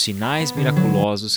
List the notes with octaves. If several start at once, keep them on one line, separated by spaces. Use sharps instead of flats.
B5
B3
D3
F#3